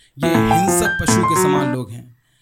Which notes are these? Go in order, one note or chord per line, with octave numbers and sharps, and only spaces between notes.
E3
A2
G5
F3
G6
A2
C6
F#3
D4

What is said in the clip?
ये हिंसक पशु के समान लोग हैं